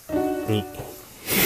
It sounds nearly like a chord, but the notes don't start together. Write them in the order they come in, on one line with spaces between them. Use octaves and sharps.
D#4 D4 F#4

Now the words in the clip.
に。